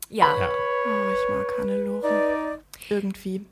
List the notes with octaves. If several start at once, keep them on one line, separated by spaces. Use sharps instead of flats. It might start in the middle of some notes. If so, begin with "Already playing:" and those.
B4 C#5 B5
D#4 D5